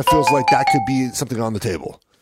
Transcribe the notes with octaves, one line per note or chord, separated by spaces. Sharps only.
C5 F5 B5
A5
G#5
G5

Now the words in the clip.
of feels like that could be something on the table.